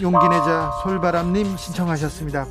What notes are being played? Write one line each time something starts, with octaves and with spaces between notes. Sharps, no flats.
D5 F5 A#5 C6 C#6 D#6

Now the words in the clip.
용기내자 솔바람님 신청하셨습니다.